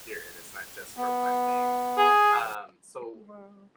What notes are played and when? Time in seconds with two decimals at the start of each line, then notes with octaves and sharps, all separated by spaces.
0.97 B3
1.97 G#4